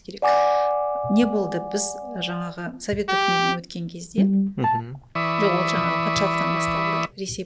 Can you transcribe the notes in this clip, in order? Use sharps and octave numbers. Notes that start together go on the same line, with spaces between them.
D5 F#5 G#5 D6
G4
G3
A5
E3 D5 E5 B5 C#6 D#6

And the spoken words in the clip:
керек. Не болды? Біз жаңағы совет үкіметіне өткен кезде. Жоқ ол жаңағы патшалықтан басталды. Ресей